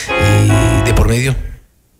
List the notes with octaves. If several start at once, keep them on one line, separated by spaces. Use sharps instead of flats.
F3 C4 C#4 G#4
E3 F3 C#4 E4 F#4